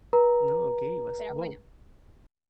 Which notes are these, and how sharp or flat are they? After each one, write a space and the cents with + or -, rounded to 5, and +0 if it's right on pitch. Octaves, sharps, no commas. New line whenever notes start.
B4 -35 A#5 +0